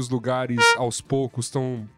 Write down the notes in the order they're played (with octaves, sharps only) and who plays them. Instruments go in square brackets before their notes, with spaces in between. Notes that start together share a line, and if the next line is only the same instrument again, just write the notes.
[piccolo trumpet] A#4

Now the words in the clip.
os lugares aos poucos estão